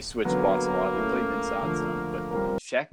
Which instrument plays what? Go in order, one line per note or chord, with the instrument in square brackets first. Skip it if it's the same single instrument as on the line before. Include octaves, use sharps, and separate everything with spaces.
[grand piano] D3 F#3 B3 [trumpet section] A#3
[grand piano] A3 C#4 E4
D3 F3 A3
G3 C4 F4 A#4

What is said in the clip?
switched spots a lot. They played inside some, but Shaq